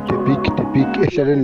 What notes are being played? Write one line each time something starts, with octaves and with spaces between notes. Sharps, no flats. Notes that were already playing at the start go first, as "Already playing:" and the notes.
Already playing: C#3 G#3 B3
F#4
F#4
D#4
C#4
G#3 A#3 D#4 F#4